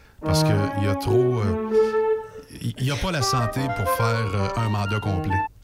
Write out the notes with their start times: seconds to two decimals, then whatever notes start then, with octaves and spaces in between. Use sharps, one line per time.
0.24 D#3
0.56 C#4
1.06 F#4
1.40 A3
1.73 A4
3.20 G4
3.40 D#5
3.54 G2
3.68 F5
3.86 C5
3.99 A#4
4.15 C#6
4.38 G3
4.58 A#5
4.85 F6
5.04 D#3
5.30 A5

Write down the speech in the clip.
Parce qu'il y a trop... euh, Il n'y a pas la santé pour faire euh, un mandat complet.